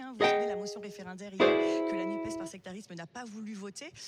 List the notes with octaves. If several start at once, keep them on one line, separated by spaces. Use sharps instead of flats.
G#4 D#5 F#5 G5
E4 F#4 G#4 B4 C5 D5